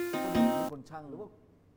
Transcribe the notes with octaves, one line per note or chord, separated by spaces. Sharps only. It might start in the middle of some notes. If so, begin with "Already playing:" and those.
Already playing: F4
C4 D#4
A#3 C4 D#4